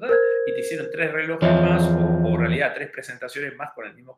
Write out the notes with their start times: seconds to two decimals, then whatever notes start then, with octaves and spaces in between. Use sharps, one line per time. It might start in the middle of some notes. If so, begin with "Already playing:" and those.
0.09 A#4 C5 G#6
1.42 E2 F3 C#5 D#5 E5